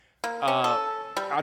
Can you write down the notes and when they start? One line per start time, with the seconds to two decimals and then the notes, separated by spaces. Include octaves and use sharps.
0.24 A#3
0.48 C#4
0.64 A4
1.17 G3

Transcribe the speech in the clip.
Uh, I